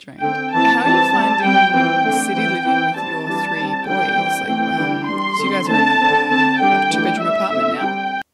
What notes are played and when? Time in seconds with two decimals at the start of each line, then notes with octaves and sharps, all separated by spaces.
0.22 D3 C4 G5
0.53 E3 C4 A5
0.83 E3 G3 C4 A5
1.13 G3 C4
1.44 G3 C4 G5
1.74 E3 C4 G5
2.05 D3 A3 C4
2.35 E3 C4 G5
2.65 E3 C4 G5
2.95 G3 C4 A5
3.26 E3 G3 D4 A5
3.56 G3 C4
3.87 D3 G3 D4 G5
4.17 E3 G3 C4
4.48 E3 A3 C4 G5
4.78 E3 G3 D4
5.08 G3 D4 C6
5.39 D3 C4
5.69 D3 A3 C4 A5
5.99 D3 C4
6.30 D3 C4 A5
6.60 D3 G3 D4 G5
6.90 E3 A3 D4
7.21 G3 D4 E5
7.52 D3 C4
7.81 G3 C4 G5